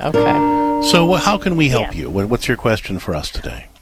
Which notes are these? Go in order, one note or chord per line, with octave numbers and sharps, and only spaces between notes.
D4 A#4